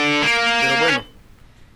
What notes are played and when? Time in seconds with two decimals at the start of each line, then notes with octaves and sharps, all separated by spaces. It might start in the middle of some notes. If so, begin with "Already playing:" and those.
Already playing: D3
0.22 A#3
0.88 C#4